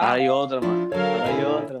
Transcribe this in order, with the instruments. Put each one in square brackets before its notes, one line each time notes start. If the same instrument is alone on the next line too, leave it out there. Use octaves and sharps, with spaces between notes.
[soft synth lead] F5
[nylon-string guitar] F3 D4 E4 [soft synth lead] F4
[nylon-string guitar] D3 F#3 [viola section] A4 A#4 F5 [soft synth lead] C#5
[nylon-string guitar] A#2 D3 G#4 [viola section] E4